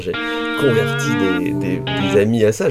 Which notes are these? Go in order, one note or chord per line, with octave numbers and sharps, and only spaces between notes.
A#3 D#4
C#3
D4
C3
G#3 C#4
G3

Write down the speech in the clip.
J'ai converti des, des- des amis à ça.